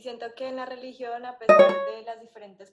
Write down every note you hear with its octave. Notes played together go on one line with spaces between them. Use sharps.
D#5
C#5
C#5